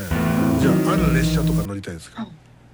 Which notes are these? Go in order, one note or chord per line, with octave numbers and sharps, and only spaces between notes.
E2 A2
C4 E4
D#3 F#3
A#1 E3